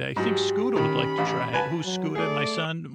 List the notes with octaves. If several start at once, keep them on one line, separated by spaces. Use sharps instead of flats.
G#2 F#3 G4
D#3 C#4 B5
A1
B4 G#5 A5
F#3
A3 G#4 A4 D5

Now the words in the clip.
I think Scooter would like to try it. Who's Scooter? My son?